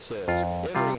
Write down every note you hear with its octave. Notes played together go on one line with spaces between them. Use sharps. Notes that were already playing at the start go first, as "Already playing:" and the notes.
F2 F4
C3 G3 F4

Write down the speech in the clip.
says, entering